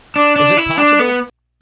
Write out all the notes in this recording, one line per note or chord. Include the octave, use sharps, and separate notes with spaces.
D4
D4
E4
D4
B3